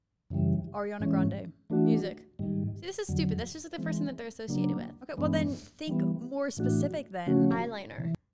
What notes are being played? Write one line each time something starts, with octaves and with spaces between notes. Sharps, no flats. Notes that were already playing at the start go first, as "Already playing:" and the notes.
F#2 C#3 E3 G3
G#2 E3 G#3 C#4
E3 A3 D4 F#4
G#2 D#3 G3
F2 D3 F#3
E3 G#3 C4
C#3 F#3 A#3 D4
G2 E3 G#3 B3 D4
E3 G3 B3
A2 E3 A3 D4 F#4
C#3 F3 A3 C#4 F#4
C3 E3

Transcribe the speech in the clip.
Ariana Grande. Music. See, this is stupid. That's just like the first thing that they're associated with. Okay, well then think more specific then. Eyeliner.